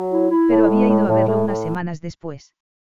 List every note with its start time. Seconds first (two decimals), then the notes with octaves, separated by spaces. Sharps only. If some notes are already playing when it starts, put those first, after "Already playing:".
Already playing: F#3
0.11 E4
0.30 E4
0.49 A2
0.69 G#3
0.88 A2
1.07 A2
1.27 A2
1.46 A2